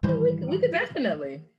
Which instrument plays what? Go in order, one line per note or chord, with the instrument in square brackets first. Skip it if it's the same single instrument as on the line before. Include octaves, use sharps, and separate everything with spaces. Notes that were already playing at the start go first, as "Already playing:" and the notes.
[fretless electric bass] G#2 D#3 E3 G3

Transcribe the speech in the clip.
We could, we could definitely.